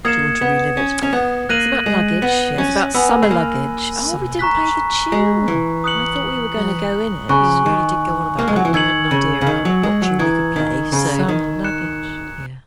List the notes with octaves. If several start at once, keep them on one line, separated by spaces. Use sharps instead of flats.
A#3 D#6 G#6 C#7 E7
B3
C#4
C#4
B3
A#3 F#6 A#6 D#7 F#7
G#3
B3
C#4
B3 G#5 B5 E6
G#3
A#3
A#5 C#6 F#6 B6
G#3
E3
D#6 F#6 C#7 F#7
C#3 G#5 C#6 F#6
D#3
A#3
G#3
F#3
E3
D#3 E6 G#6 C#7 F#7
C#3
C#3
D#3
F#3
G#3
F#3
E3 A#5 D#6 G#6
D#3
C#3
D#3
F#6 C#7 E7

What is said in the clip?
Do you want to relive it? It's about luggage. It was Yes. about summer luggage. oh, we didn't play the tune. I thought we were going to go in it. You really did go on about that, and you had an idea about what tune we could play. So Summer luggage. yeah,